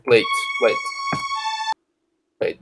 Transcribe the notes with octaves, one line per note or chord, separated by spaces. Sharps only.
C#6
A5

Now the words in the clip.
plate. Plate. Plate.